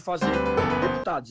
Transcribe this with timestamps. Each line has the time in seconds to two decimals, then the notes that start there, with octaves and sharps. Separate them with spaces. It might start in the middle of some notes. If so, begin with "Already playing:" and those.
0.21 D2 D3 G3 C4 C5
0.33 B4
0.46 B4
0.57 F#1 F#2 E3 B3 A4
0.70 B4
0.82 C5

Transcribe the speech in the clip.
fazer deputados.